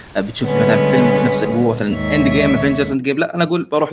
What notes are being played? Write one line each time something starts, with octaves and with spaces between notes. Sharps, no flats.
D3 G3 G#3 B3 C#4
D#2 G#2 C#5 E5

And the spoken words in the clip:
بتشوف لي مثلا فيلم في نفس القوة مثلا Endgame Avengers Endgame لا أنا أقول بروح